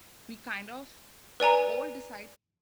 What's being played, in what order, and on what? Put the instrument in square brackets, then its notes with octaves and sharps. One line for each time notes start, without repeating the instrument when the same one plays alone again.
[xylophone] B4 D5 G#5 A#5